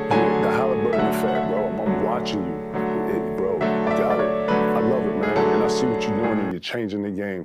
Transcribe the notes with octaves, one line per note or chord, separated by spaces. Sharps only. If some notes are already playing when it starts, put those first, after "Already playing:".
Already playing: D3 F#3 A3 G#4 A4 C#5
D3 F#3 A3 G#5
E5
D3 F#3 A3 F#5
F#5
E5
F#5
E5
D3 F#3 A3
D3 F#3 A3
D3 F#3 A3 E5
D5
E5
D5
C#5
D3 F#3 A3 B4
G#4
D3 F#3 A3 A4
A2 G#3 G#4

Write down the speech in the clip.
You were the Haliburton effect, bro. I'm, I'm watching you, It- it- bro. You got it. I love it, man, and I see what you're doing, and you're changing the game.